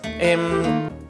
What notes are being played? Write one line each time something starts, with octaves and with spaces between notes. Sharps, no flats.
A3
B4 B5
G4
D#3 A#3 F4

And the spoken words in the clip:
eh,